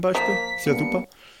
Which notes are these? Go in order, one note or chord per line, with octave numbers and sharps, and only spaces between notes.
F3 A#3 A#4 C5 B6
G2 A#3 B3 C#7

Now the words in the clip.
Beispiel. Ist ja super.